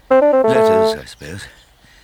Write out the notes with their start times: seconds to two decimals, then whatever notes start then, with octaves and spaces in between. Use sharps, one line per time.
0.10 C4
0.22 D4
0.33 C4
0.44 A3
0.55 A3